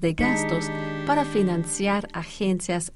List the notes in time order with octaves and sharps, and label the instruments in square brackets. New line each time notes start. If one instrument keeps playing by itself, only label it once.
[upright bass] D#3 [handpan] G#3 D#4 [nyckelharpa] D4 G4 [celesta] A5 B6 C#7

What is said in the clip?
de gastos para financiar agencias